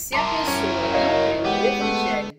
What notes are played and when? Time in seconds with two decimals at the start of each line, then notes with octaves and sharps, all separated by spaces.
0.13 E4 A#4 A5 C6 D6
0.48 F#2 C#4
0.92 C#5 D#5 F5
1.45 G#3 B3 G4
1.81 A3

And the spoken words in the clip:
se a pessoa não crê no Evangelho